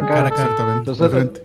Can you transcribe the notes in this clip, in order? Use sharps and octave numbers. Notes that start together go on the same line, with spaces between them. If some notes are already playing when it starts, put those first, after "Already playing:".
Already playing: G#4
A4